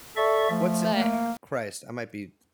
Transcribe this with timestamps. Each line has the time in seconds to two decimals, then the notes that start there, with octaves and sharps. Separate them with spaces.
0.17 A4 D5 E5 C#6
0.50 F3 A3
0.94 A#3